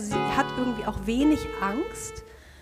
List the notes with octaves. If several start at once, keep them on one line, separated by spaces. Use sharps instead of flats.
D3 A3 C#4 F#4 G#4 B4
A4 A#4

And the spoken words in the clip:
Sie hat irgendwie auch wenig Angst,